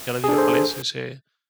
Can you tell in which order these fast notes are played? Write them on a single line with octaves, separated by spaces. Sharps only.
G#4 D4 A4 C5